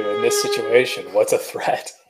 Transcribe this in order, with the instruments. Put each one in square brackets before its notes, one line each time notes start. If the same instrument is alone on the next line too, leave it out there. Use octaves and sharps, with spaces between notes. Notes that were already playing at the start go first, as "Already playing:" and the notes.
Already playing: [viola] G#4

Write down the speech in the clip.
you in this situation, what's a threat?